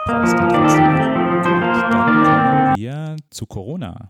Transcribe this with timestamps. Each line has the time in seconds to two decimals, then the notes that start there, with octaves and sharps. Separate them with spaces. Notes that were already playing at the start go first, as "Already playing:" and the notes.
Already playing: D#5
0.09 A#3
0.23 F3
0.39 F3
0.54 D#3 D5
0.64 A4
0.70 A3 G4
0.84 C4
1.00 A3
1.15 F3
1.30 F3
1.45 F3 C5
1.62 A#3
1.77 A#3
1.91 A#3
2.07 D#3 D5
2.21 C4
2.37 C4
2.53 D3